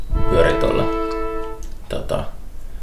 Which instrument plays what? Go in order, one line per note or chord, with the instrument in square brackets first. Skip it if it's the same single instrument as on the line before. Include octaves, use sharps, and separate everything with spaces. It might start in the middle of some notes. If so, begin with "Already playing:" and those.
[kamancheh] E4 [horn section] A4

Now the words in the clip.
pyöri tuolla tota,